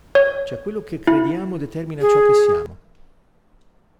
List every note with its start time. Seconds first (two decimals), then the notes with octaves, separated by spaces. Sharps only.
0.15 C#5
1.07 E4
2.01 G#4